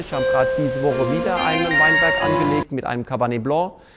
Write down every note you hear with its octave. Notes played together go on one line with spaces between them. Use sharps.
C5
A#3 F4
C4 F4 G5
C#5 A#5 F6 A#6
G2 E3 F4 C#5 B5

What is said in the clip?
Ich habe gerade diese Woche wieder einen Weinberg angelegt mit einem Cabernet Blanc